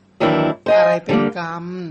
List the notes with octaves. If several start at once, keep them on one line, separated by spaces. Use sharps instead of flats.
D#2 D#3 E3 F#3 D4 E4
C5 D#5 G#5
D3 G3 A#3